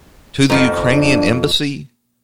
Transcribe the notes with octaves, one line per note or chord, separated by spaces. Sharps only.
F2 F3 B3 D#4
D4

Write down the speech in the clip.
to the Ukrainian embassy